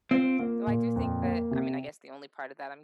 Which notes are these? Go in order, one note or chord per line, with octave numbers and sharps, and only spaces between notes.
C4 F4
A#3
A#2
F2
A#3
C3